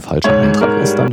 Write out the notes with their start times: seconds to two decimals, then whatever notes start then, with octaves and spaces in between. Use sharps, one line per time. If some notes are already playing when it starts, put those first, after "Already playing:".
0.24 G#2 C#5
0.43 G#2
0.61 G#2 A#4
0.80 G3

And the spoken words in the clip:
falscher Eintrag ist, dann